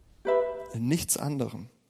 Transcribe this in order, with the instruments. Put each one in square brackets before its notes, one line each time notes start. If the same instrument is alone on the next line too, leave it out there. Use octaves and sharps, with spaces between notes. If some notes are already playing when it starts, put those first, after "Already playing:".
[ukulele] G4 B4 E5